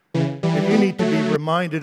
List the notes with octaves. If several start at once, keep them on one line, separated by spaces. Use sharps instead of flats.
C#3 E3
E3 G3
G3 B3
F#3 A3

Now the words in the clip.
then you need to be reminded